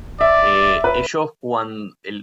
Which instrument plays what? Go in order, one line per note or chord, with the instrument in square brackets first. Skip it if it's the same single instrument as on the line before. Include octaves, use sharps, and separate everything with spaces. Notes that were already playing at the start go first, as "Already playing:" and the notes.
[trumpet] D5 [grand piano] E5
[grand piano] B4